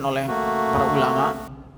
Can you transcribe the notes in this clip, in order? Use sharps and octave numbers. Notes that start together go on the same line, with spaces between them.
A3 A#3 F#4